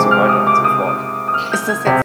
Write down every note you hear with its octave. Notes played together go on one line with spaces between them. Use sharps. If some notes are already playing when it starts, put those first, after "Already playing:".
Already playing: C3 F3 G#3 D6
F6
D6
D#6
D6
D#6
D#6
F6
G6
G#6
C3 B6